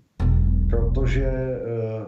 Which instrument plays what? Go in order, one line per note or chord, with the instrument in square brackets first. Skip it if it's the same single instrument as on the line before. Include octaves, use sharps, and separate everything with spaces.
[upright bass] E1 B1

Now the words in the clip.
protože e,